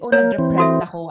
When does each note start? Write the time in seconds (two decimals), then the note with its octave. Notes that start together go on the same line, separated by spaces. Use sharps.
0.12 A#3 C#5
0.38 E3 C4
0.58 F#4 A4 E5